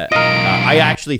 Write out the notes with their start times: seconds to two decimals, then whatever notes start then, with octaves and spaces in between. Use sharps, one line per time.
0.12 B1 F4 A#4 D#5 D7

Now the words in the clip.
uh, I actually